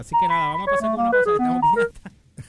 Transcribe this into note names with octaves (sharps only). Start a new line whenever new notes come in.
A#5
B5
B5
C#5
A3
A#3
B4
G#4
B3
A#5
A#4